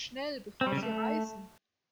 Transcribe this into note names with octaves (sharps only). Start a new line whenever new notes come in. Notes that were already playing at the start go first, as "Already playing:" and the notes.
C4
G3
C#3
G3
A3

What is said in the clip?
Schnell, bevor sie reißen.